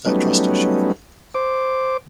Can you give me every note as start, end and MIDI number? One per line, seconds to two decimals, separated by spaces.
0.06 0.92 54
0.06 0.92 55
0.06 0.92 57
0.06 0.92 59
0.06 0.92 61
0.06 0.92 63
1.34 1.97 72
1.34 1.97 86